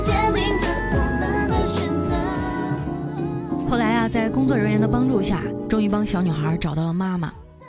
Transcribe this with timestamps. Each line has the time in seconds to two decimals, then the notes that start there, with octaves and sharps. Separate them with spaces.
0.11 A#2
0.28 F3 G#3
0.44 A#2
0.60 F3 G#3
0.76 A#2
0.92 F3 G#3
1.09 A#2
1.25 F3 G#3
1.40 F2
1.56 D3 F3 G#3 D4
1.73 F2
1.88 D3 F3 G#3 D4
2.05 F2
2.21 D3 F3 G#3 D4
2.38 F2
2.53 D3 F3 G#3 D4
2.70 D2
2.86 D3 F3 C4 F4
3.02 D2
3.18 D3 F3 C4 F4
3.34 D2
3.50 D3 F3 C4 F4
3.66 D2
3.82 D3 F3 C4 F4
3.97 C2
4.14 C3 D#3 G#3 D4
4.30 C2
4.46 C3 D#3 G#3 D4
4.63 C2
4.78 C3 D#3 G#3 D4
4.94 C2
5.11 C3 D#3 G#3 D4
5.27 A#2
5.42 G#3 D4
5.58 A#2
5.76 G#3 D4
5.91 A#2
6.07 G#3 D4
6.23 A#2
6.39 G#3 D4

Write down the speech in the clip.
后来啊，在工作人员的帮助下，终于帮小女孩找到了妈妈。